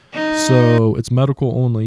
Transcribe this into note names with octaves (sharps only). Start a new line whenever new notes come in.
D#4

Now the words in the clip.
So it's medical only.